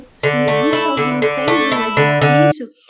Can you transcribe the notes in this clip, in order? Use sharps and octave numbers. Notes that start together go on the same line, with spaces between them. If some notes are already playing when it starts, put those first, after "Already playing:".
D3
A3
E4
D3
D3
A3
E4
D3
D3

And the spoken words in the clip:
se existe algum incêndio no edifício,